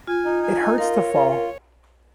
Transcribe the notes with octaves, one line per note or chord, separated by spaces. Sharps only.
F4 G#5
D#4
G#5
D#4
F4 A#4
C#5
F4
C#5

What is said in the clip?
it hurts to fall.